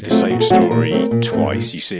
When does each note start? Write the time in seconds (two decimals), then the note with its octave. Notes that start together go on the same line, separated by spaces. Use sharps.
0.11 F#3 A3 C4 F4
0.30 A#2 F#4
0.40 A4
0.50 F#3 A3 C4 F#4
0.61 F4
0.71 A#2 A#4
0.91 F#3 A3 C4
1.11 A#2
1.32 A3 C4
1.52 A#2